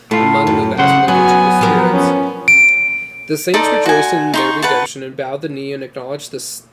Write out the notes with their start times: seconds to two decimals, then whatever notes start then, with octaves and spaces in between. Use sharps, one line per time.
0.11 A2 A3 F4
0.47 F#2
0.78 C#3 C5 F#5
1.08 F#3 B3 F#4 G#5
1.61 F3 G4 A#4
1.93 C#4
2.48 D7
3.54 D#4 A4 D5 C6
3.86 F#4 G#5
4.34 D#4 C6 C#6
4.62 B4 F#5 A5